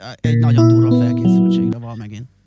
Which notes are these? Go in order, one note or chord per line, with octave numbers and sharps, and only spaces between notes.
A#2
E4
B3
F#3